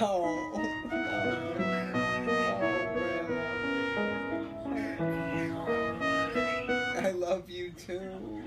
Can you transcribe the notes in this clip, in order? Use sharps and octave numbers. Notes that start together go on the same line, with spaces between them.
D#4 B5
D#4 A#5
E4 F#5
B3
F#3 E5
B2 D#5
A#3 D#5
E4 C#5
B3 C#5
B3 A#4
C#4
G#3
E4
C#4
E3 B4
E3
A#3 D#5
C#4 D#5
B3 E5
B3 F#5